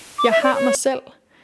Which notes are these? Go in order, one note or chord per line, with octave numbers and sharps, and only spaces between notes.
D6
E5
D5
C#5